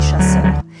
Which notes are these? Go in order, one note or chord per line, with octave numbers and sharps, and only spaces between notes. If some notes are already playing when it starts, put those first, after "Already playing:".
Already playing: D2 D3
F#3
F#3